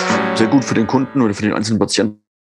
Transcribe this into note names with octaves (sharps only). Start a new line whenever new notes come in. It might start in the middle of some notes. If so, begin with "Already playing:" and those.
Already playing: F#3
A2 G3 C#4